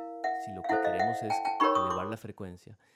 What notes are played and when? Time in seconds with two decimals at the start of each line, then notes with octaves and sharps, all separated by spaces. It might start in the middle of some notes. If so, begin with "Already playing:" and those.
Already playing: E4 A#4 F5
0.24 E5 F#5
0.64 F5
0.69 E4 A4 C5 E5 F#5
0.84 D#5 F5
0.99 E5 F#5
1.30 G5 A5
1.45 G5 A5
1.60 D#4 G4 A#4 C#5 B5 C#6
1.75 C#6 D#6
1.90 C6 D6